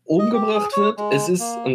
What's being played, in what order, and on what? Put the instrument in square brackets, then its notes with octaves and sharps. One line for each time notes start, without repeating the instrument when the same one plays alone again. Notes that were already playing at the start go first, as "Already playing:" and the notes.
[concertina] D#5
G4
G#4
C#5
G#3
A#3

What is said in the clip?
umgebracht wird, es ist ein